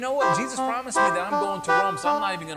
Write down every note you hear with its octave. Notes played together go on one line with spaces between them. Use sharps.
E4 G4 C5
C4
E4 G4 C5
D4
G4 B4
D4